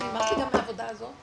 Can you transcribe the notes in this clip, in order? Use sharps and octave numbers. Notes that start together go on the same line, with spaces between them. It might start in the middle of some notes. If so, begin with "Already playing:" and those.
G3
A3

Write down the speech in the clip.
נמאס לי גם מהעבודה הזאת?